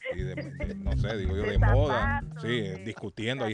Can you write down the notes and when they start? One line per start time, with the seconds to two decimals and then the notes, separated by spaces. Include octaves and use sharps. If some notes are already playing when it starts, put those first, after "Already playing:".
0.19 C#3
0.63 G3
0.86 C2
0.99 A2
1.24 E2
1.41 F3
1.55 G#1
1.81 G2
2.02 F#1
2.22 D#3